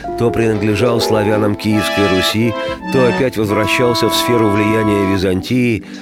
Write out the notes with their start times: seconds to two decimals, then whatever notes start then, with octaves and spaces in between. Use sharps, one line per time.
0.04 F4 F5
0.29 G#4
0.79 G4 G#4 A#4 B4 C#5 E5
1.00 F#4 G#5 A5
1.34 C4 E4 G4 A4
1.71 D5 E5 G#5
2.41 E4 C5
2.81 F#3 D#4 A5
3.49 E4 C#6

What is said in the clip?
то принадлежал славянам Киевской Руси, то опять возвращался в сферу влияния Византии,